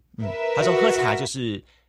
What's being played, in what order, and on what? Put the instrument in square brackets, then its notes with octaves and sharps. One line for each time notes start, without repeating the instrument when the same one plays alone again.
[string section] A#4 B4 E5
[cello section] F#4